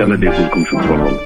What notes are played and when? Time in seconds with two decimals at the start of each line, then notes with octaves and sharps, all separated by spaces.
0.24 F4 G4 D5 F5 G#5
0.50 D7
0.72 D#3 F#3 G#3 C4 E4 C5
0.85 B1 D3 D#3 A3
0.99 D5